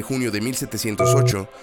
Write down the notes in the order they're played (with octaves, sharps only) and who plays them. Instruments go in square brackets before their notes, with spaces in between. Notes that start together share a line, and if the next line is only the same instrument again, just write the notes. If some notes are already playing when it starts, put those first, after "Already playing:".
[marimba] B2 [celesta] F#4 E5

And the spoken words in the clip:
junio de 1708,